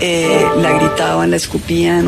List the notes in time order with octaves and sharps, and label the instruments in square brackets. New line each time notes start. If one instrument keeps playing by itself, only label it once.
[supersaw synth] C3 E3 G3 A4 D5
C3 G3 A4 D5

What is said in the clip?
la gritaban, la escupían.